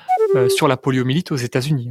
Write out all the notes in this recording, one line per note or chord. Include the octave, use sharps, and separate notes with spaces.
F#5
A4
G4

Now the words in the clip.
euh, sur la poliomyélite aux États-Unis.